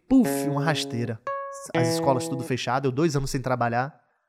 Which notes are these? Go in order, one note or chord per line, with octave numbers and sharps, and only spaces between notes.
C#3
C#5
E3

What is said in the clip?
Puf, uma rasteira. As escolas tudo fechado, eu dois anos sem trabalhar.